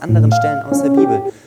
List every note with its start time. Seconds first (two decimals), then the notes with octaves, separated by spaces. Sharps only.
0.09 A2
0.32 F5
0.72 C#4
0.97 G4